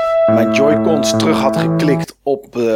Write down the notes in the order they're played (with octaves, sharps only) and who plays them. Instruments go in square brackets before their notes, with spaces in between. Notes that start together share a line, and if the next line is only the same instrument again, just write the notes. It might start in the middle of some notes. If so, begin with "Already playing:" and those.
Already playing: [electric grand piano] E5
A2
A2
A2
E3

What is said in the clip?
mijn Joy-Cons terug had geklikt op,